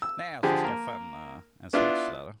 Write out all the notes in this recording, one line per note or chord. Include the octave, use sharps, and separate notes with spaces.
E6
D3 F3 G4 G#4
A#3
B3 D4 E4 F4